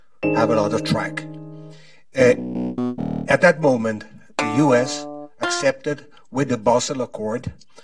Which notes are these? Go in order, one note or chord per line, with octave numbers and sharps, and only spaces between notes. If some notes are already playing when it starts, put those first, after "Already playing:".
D#3 D4 G#4 C5 E7
A#1
B1
B1
B2
D#1
D3
F4